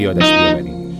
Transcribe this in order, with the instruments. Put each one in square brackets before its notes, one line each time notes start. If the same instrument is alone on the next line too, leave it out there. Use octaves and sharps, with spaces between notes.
[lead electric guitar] D#4